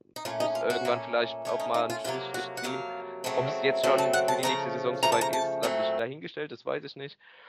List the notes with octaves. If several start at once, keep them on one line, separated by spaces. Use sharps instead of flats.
D#4
A#2 A3 C#4 F4
D#4
F4
F#4
A#2 A3 C#4
A#2 A3 C#4
D#4
D#4
F4
F2 C3 F#3 A#3 F4
F#4
F#5
F2 C3 F#3 A#3 F5
C#3 F#3 A3 C4
C#3 F#3 A3 C4 A5
A5
F#5
A5
C#3 F3 A3 A#5
C#3 F3 A3 A#5
A5
A#5
A5
A#2 F#3 A3 C4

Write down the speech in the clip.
Muss irgendwann vielleicht auch mal einen Schlussstrich ziehen. Ob es ja. jetzt schon für die nächste Saison soweit ist, lasse ich dahingestellt, das weiß ich nicht.